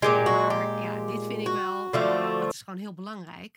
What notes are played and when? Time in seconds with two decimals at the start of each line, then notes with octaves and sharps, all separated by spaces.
0.02 A#2 F3 G#3 G4
0.26 F#4
0.50 G4
1.46 F#4
1.93 D3 F3 A3 C4